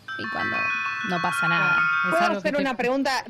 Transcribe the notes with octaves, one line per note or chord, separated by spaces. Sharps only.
E6 G6
C#6 A6
E6 G6 B6
C#6 D#7
F#6
C#6 E7
F#6
C#6
F6
C#6 D#7
F6 D7
D#6 C#7
G6
D#6